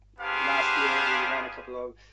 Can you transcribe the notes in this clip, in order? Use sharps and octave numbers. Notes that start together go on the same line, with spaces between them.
B3 D4 G4 G#4 C5 F5